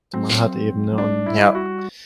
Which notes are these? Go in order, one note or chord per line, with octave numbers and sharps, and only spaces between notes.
F#3 C4
F#3
G3 D4
E4
F#4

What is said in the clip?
die man hat eben, ne? Und Ja,